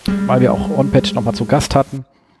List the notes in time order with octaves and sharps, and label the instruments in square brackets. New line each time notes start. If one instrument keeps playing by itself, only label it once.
[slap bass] G3 G#3